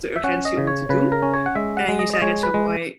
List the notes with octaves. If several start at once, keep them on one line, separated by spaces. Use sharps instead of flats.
E5
C#4 F#5
D#5
C#3
C#5
C#3 B4
A#4
C#4
C#5
F#5
G#3 E5
F#5
G#3
D#5
D#5
G#3 C#5
B4
G#3